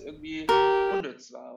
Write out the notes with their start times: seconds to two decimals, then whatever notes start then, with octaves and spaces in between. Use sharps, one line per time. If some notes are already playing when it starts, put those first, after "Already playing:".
0.49 G4 A#4